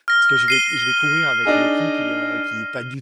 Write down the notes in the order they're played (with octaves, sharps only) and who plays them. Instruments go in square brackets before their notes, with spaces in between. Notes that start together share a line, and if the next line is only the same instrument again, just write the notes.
[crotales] F6 A#6
C7 D#7 G7
[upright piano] D4 D#4 G#4